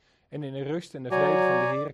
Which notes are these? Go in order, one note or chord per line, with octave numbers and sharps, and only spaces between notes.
F#3 C#5 D5 G#5 A#5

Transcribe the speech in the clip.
en in de rust en de vrede van de Heer